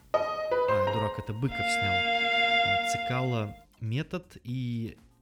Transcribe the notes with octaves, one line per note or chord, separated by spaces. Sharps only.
D#5
B4
C5
A#5
A#3 F5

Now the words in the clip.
а, «Дурак» это Быков снял, э, Цикало метод и